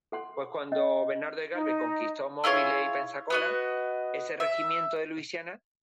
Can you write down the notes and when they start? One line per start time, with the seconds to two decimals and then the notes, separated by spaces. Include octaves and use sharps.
0.12 A4 F#5 C6
0.72 C#4 D#5
1.52 D#4
2.44 E4 F4 G#4 C#5
3.30 B3 F#4 D#5
4.40 E5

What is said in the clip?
pues cuando Bernardo de Galvez conquistó Móviles y Pensacola, ese regimiento de Luisiana